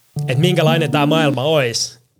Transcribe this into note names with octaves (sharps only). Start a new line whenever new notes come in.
D3
D3
A#3
D4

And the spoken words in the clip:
että minkälainen tämä maailma olisi.